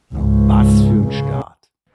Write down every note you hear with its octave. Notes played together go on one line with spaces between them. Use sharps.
C#2 G#2
C#3